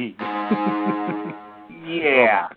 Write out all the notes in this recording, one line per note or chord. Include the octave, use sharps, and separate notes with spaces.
G#2